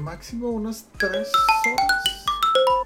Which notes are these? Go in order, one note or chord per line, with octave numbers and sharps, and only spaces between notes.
G#6
C#5
E6
A5
C7
G5
F#6
F#7
D6
E6
C5
B5